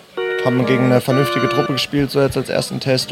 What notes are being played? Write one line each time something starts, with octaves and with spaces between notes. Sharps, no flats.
F#4 A#4
G#3 A#4 D5
F4 D5 F#6